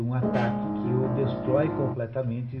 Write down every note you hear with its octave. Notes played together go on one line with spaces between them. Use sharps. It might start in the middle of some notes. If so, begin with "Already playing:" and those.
A#1 G#3
A#1
G#2
F3
A#1
A#1
G#2
F3